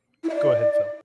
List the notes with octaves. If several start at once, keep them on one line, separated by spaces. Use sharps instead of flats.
E4
E5
D5